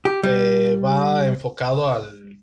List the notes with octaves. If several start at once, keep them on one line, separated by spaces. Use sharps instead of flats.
G4
G3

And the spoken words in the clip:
eh, va enfocado a